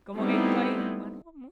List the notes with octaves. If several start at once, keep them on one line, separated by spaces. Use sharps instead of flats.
G3 A3 B3 C4 D#4 E4